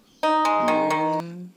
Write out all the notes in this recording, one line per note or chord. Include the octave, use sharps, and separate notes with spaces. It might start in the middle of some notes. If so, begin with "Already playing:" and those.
D#4
G#3
D#3
D#3